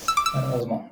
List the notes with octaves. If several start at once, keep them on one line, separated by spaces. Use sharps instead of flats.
E6
D6
E6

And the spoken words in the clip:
malheureusement.